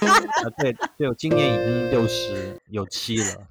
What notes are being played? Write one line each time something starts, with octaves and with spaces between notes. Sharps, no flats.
G#3
A1 A#2 F4 A#4 C5 D5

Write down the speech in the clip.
对对，我今年已经六十有七了。